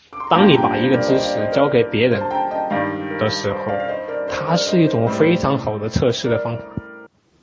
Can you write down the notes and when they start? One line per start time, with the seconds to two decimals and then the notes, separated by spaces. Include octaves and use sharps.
0.13 D6
0.20 C6
0.27 A#5
0.34 G2 F3 A#3 D4 G4 F5 A5
0.46 C6
0.53 G5 A#5
0.74 C5
0.93 A#4 D5
1.08 C5 D#5
1.23 D5 F5
1.37 C5 D#5
1.52 A#4 D5
2.11 C5
2.21 A5
2.30 G5 A#5
2.51 D#5 G5
2.70 G2 D#3 G3 D5 F5
3.10 A#4
3.50 C5
3.68 D5 F5
3.80 F5
3.88 C5 D#5
4.08 A#4 D5
4.28 C5
4.47 A#4 D5
4.67 C5 D#5
4.87 C5
5.07 A2 G3 C4 C5
6.24 A#4 D5